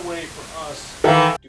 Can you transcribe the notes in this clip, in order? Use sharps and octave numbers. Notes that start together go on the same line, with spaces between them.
D#3 E3 A4 E5 F5